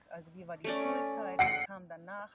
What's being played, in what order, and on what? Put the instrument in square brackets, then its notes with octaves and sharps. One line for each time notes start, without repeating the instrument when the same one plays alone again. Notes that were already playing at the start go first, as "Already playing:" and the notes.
[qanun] A3 C#4 D5
[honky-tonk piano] F#5 C7 C#7